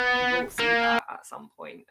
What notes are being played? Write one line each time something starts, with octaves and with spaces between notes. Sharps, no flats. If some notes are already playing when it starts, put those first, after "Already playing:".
Already playing: B3
A#3